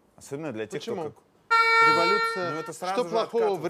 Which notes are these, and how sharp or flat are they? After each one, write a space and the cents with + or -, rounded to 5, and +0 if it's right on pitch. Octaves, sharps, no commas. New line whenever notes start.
A#4 -40